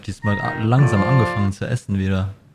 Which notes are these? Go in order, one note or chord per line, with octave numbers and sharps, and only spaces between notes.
A#5
D#3
A2 E3 G3 A#3 F4 D5
D#2 G#2 F3 F4